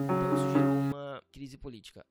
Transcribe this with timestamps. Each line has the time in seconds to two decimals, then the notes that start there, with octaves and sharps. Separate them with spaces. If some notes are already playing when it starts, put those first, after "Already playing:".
Already playing: C#3
0.09 F#3
0.32 C#3
0.55 C#3